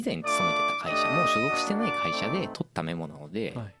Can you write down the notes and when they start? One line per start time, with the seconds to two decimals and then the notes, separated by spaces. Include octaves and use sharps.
0.24 A3 D4 F4 D5 D6
0.85 A3 D4 G4 D#5 D#6
1.48 A#3 D4 F#4
1.79 D5 D6
2.10 A3 C4 D#4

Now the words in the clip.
以前勤めてた会社も所属してない会社で取ったメモなので、はい。